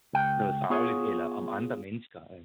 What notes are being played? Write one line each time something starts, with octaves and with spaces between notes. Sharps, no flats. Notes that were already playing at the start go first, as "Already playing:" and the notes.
C#2 G5
B3 F4 G#4 C#5